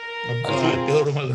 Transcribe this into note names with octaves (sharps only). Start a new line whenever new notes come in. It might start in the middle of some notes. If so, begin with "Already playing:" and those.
Already playing: A#4
C4 F4 G#4